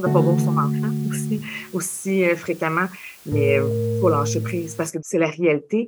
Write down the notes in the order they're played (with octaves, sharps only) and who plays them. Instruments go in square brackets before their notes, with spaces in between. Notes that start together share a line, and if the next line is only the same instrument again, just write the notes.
[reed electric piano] D3 A3 F#4
[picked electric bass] A2 [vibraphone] A#4